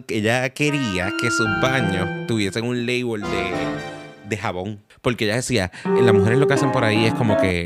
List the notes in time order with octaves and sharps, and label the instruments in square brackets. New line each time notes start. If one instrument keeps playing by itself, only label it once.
[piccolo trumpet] D#4
[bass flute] E4 [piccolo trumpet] F6
[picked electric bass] G#1 [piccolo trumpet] G5
[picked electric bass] E3 F3
[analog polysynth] C#2 E3 B3 F4 F5
G#1 D3 A3 C4 D4 A#6
G5
[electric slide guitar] F#3 [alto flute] G4
[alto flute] G4
[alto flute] C#4 [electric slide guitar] D#4 C5
[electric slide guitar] F2 D3
[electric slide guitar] C#4 D#4 [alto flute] E5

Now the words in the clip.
ella quería que sus baños tuviesen un label de, de jabón. Porque ella decía, las mujeres lo que hacen por ahí es como que